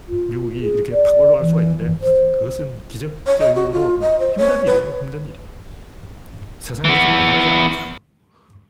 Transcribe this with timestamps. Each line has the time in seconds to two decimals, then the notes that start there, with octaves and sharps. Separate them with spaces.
0.08 F4
0.62 G#4
0.92 D5
1.41 E3
1.80 E3
2.01 C5
3.27 C#5
3.40 D#5
3.55 F#4
3.72 F4
4.01 D#5
4.20 C5
4.37 C#5
4.67 B4
6.85 E3 B3